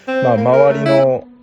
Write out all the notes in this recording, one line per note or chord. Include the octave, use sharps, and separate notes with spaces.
C4
A#3
A#4
A3
E4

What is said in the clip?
まあ、周りの